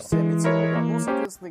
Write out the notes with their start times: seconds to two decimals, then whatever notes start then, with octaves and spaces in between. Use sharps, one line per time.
0.12 E3 G#3
0.44 E4 A#4 C#5
0.75 A#3
1.08 C#4 G4 C5